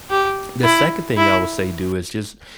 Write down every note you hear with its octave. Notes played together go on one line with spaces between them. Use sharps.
G4
E4
E4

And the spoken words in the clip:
the second thing I would say do is just